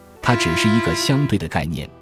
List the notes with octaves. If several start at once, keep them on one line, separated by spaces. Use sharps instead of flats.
E4 F4